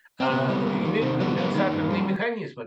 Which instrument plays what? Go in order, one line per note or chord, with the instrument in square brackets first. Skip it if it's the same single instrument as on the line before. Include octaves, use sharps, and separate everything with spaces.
[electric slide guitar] C4
C3 B3
G3
A#3
D#3
C3 C4
G3 B3
A#3 B3
D#3 A#3
G2
G3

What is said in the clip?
а, имеют компенсаторные механизмы.